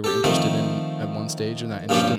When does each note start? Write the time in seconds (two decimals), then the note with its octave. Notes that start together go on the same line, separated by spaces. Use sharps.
0.04 G4 A4
0.24 D#3 F3 A3 C4
1.89 G2 A#2 F3 C#4 G4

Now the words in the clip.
were interested in at one stage are not interested